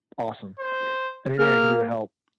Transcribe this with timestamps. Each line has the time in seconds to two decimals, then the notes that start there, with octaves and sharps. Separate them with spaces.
0.59 C5
1.39 A#3 G#4 F6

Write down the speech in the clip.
awesome. Anything I can do to help,